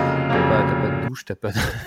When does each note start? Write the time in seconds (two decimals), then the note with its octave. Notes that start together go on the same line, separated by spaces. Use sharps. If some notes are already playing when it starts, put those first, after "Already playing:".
Already playing: F1 F2 C#3 F#3 A#3 D#5 F5
0.29 F1 F2 C#3 F#3 A#3 F5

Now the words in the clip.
t'as pas, pas de douche, t'as pas